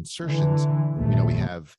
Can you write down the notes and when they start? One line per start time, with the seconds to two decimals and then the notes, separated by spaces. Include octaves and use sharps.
0.23 D3 E3
0.95 A#1 D#2 A3